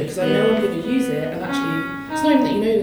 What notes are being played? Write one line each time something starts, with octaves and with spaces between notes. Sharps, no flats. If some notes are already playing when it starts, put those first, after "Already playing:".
B3
B3
C#4
D#4